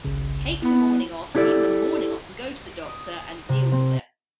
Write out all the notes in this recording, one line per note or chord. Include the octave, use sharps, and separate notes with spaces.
G#1 C#2 C#3
B3 E4 B5
D4 E4 G4 A4 D5
D7
D#6
C3
C4